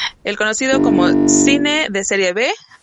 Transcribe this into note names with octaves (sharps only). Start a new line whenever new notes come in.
G1